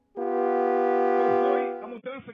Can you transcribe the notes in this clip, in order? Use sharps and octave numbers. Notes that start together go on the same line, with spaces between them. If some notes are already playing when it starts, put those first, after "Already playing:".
B3 F4 G4